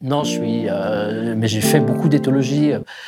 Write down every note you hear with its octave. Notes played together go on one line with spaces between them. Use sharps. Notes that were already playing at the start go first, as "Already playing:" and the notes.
F3 A#3 D4
D3 A3 C4 G4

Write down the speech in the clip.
Non, je suis. euh, mais j'ai fait beaucoup d'éthologie